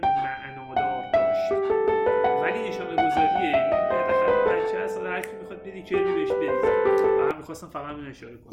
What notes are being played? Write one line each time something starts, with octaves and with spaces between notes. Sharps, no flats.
G5
F#5
E5
G4
A4
A4
B4
F#5
F#5
G5
F#5
E5
D#5
C5
C5
B4
A4
G4
B4
C5
A4
B4
G4
A4